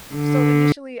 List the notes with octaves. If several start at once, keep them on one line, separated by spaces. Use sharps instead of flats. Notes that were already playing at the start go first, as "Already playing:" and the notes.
D3